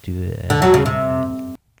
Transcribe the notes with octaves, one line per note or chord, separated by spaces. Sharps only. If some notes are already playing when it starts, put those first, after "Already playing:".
D3
F#3
C#3
C3